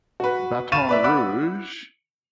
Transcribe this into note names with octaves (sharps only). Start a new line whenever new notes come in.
F#4 B4
F5 B5 C#6 A6 D#7 E7
B4 D5 E5
F#5 B5 D6 E6 F#6